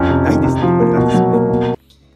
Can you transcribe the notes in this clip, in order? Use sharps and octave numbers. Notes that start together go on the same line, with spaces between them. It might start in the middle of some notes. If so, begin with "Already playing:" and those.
Already playing: F2 C#4
C3
D#3
C3
F3
A#3
B2
F#3
A#3
B2